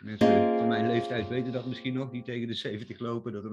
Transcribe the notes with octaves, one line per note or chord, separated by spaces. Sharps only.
A#3 C4 C#4 F4 G#4 D#5